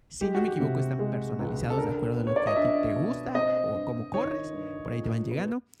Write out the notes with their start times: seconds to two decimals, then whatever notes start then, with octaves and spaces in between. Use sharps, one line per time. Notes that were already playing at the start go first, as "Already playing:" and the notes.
0.21 G#3 G4
0.35 F#4
0.48 G4
0.60 C3
0.99 G#3
1.39 C#2
1.70 A4
1.77 D4 A#4
2.17 B3
2.27 C#5
2.36 D5
2.47 D#5
2.56 D4 E5
2.96 B2
3.35 C4 D#5
3.74 G2
4.13 D#3 C#5
4.52 G2
4.92 A#2
5.31 B3